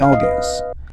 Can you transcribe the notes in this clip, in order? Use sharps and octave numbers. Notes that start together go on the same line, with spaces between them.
F5
D#5
B4